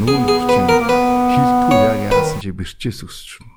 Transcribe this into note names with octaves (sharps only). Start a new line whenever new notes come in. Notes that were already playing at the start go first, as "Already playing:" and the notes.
B3 G#4
G#4
B4
A#4
A#3
B3 B4
C#5
D#3 B4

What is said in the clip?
Нөгөө нөхөр чинь ингээд хилтгүү яг яасан чи бэрчээс өсч